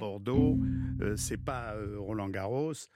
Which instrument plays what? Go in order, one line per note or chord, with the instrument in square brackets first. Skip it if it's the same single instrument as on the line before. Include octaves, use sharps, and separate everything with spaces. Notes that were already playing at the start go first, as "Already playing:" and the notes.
[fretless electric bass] F1 B1 C4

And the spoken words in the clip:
Bordeaux, Mm. euh, c'est pas euh, Roland Garros,